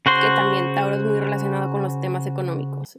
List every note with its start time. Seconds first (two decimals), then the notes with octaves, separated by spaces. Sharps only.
0.06 C#3 F#4 C5 C6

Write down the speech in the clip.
que también Tauro es muy relacionado con los temas económicos.